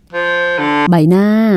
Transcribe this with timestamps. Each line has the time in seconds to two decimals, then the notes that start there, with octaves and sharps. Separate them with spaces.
0.13 F3
0.59 D3